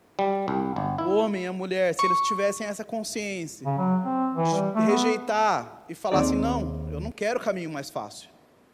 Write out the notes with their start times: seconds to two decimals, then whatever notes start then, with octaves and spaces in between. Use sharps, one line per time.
0.19 G3
0.48 C2
0.76 G1
0.98 E4
1.99 C#6
3.65 C#3
3.78 F#3
4.04 C4
4.34 E3
4.54 G3
4.75 A3
4.89 B3
6.12 D#2 C3 C4 D#4 G#4 D5